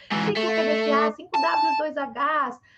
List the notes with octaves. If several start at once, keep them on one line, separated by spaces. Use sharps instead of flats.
G#2 E3
A3
A5